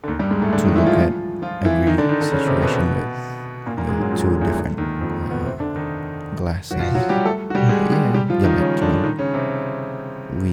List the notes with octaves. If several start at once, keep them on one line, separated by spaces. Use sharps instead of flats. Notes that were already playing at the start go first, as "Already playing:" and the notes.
D3
D#2 D#3
G2 G3
G#2 G#3
A2 A3
D3 D4
D#3 D#4
E3 E4
F3 F4
F3 F4
E3 E4
D#3 D#4
D3 D4
D#3 D#4
D3 D4
C#3 C#4
C3 C4
B2 B3
A#2 A#3
A#2 A#3
G#2 G#3
F#2 F#3
F2 F3
D3
E2 E3
D3
D#2 D#3
F2 F3
B2 B3
C3 C4
D3 D4
D#3 D#4
F#4
F3 F4
F#3 F#4
G3 G4
A3 A4
F#4
G3 G4
G#3 G#4
G3 G4
G3 G4
F3 F4
D#3 D#4
C#3 C#4
D3 D4
D#3 D#4
C#3 C#4
C3 C4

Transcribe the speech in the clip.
to look at every situation with with two different uh, glasses. Ya, Iya jelek cuman we